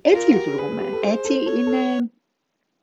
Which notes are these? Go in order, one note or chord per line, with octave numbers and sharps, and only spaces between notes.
F4 A#4
F#4
G4
G#4 B4
G#4
G4
A4
G#4 C5
A4
A4 C#5
A4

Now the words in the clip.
Έτσι λειτουργούμε. Έτσι είναι